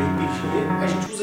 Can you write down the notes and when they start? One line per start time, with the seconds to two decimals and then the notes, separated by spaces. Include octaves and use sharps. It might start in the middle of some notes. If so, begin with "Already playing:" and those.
Already playing: F#2 F#3
0.17 F#3
0.43 D#3
0.70 F#3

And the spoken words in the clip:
RPG. A gente usa